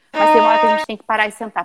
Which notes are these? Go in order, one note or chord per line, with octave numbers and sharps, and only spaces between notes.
D#4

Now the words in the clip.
mas tem uma hora que a gente tem que parar e sentar.